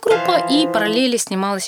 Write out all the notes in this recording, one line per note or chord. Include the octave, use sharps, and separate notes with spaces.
E3 F3 C5 F5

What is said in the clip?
группа и параллели снималась